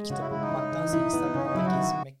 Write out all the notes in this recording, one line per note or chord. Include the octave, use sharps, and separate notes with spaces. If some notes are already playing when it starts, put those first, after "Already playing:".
Already playing: G#3
C#3 F#4
E4
G#3 E4
D#4
C#3
E3
E4
B3
C#3 C#4
D#4
F#3 E4
F#4
D#3